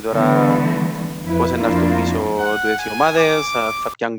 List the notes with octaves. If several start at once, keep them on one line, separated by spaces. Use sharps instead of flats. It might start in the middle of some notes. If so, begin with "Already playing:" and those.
D3 E3 G3 A3 B3
F2 E4 B4
F2 A#3 D4 E4 F4
F#5
G#5
D6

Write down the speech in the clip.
τώρα πώς να έρθουν πίσω του οι ομάδες, θα πιάνουν